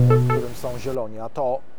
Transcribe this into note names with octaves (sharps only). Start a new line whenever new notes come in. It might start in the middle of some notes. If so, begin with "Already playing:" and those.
Already playing: B2
A4
A4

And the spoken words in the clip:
w którym są zieloni, a to